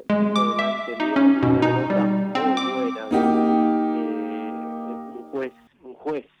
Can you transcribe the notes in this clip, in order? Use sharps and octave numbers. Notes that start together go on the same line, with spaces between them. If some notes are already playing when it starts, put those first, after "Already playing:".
G#3
D6
E5
D#4
C#4
B2
D#4
G3
C4
D6
A#3 D#4 G4